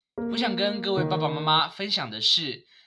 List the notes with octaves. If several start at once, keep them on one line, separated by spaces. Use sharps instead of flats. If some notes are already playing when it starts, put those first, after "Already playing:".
A#3
D#3